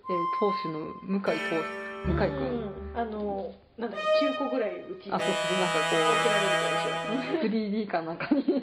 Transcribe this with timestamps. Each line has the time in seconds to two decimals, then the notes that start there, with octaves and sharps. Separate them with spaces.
0.05 C6
1.26 G3 A3
2.05 D2
3.97 D#5
5.19 E3 D#5